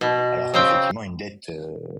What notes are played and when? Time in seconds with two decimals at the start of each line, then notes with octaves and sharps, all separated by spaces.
0.01 B2
0.54 C#3 C4 G5